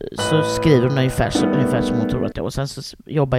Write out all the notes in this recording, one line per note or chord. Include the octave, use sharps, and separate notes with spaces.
A1 B4 F#7
D#3 G3 A3 B3